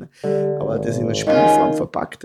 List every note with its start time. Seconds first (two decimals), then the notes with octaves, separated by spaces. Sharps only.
0.24 D3 G3
0.60 G#1
1.27 D#2 D#3 G#3 A#3 C#4 F4